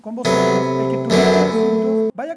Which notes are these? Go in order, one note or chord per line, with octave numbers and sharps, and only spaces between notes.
A2 C3 F#3 B3
F#2 D3 F#3 B3 E4
A3